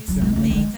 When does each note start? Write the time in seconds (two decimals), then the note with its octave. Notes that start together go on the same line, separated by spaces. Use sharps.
0.08 F#3
0.21 G#3
0.36 A3
0.50 G#3